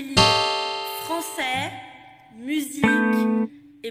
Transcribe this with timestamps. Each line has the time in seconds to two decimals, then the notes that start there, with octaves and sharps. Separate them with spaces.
0.17 G4 A4 C#5 D#5 F5
2.84 A3 B3 G6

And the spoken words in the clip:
lire Français, musique et